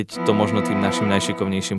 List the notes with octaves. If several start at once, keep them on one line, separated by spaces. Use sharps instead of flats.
F3 B3 E4